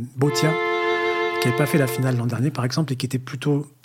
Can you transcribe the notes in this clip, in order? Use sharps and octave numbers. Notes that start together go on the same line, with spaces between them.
F4 A4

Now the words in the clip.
Botia, qui n'avait pas fait la finale l'an dernier, par exemple, et qui était plutôt,